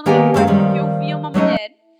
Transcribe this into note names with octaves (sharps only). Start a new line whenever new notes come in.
D#3 A#3 B3 G4 F#5 G#5
F#2 G#3 A3 F#4 F5
D#3 F3 G3
F#3 A3 C#4 D#4